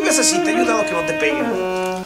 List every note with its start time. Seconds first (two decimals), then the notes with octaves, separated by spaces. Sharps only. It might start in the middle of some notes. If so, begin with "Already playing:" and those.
Already playing: D#4
0.32 F4
0.44 D#4
0.55 F4
0.65 D#4
1.31 D4
1.41 A#3
1.52 F#3